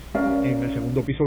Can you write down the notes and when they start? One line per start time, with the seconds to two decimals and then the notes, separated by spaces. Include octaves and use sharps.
0.14 C#4 A#4 D5 F5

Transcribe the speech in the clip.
En el segundo piso